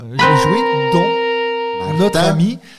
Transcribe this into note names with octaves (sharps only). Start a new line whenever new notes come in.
C4 A#4 B4 A#5 B5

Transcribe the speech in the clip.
euh, y jouer, dont Martin. notre ami